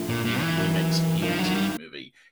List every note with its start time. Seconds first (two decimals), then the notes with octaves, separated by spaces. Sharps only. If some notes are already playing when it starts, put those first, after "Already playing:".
Already playing: A#1 A2 F3
0.09 A#2
0.25 A#2
0.41 E3
0.57 F#1 F#2 D#3 F#3
1.22 G#1 G2 D#3 F3
1.39 F#3
1.54 G3